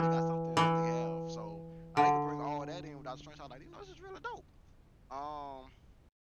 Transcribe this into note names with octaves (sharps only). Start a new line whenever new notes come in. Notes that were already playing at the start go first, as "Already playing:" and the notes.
Already playing: E3
E3
D3